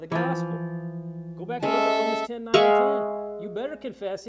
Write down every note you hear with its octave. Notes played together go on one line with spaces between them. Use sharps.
E3 F3
G#3 C#4 A4 E5 B5
G#3 E5 F5 C#6